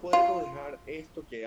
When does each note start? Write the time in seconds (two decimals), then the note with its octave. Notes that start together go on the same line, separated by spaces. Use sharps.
0.13 F4